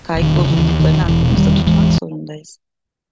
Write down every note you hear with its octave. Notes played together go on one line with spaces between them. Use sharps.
E1
D#3
C#3
E3
D#2
E1 D#3
E1
E3
B2
G#3
D#3 G3
E2
G#1 E3 G#3